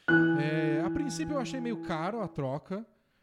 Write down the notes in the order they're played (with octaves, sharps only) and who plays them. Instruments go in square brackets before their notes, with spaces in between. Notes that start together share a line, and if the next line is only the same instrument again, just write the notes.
[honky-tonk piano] E3 [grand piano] F#6